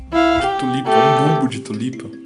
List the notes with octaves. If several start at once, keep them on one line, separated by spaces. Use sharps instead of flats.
E4 F5
G4
A3 G4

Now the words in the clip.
de tulipa, um bulbo de tulipa,